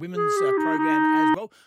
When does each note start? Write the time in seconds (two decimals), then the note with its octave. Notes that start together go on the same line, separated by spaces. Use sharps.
0.15 G#4
0.36 G4
0.58 D#4
0.78 D#4